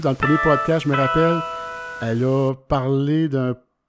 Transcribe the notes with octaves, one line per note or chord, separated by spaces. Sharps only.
A4 D5 E5
B4 E5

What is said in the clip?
Dans le premier podcast, je me rappelle, elle a parlé d'un